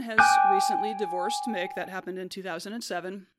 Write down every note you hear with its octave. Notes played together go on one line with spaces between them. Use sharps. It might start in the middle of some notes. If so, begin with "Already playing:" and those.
G5 G#5 D6 F#6 G6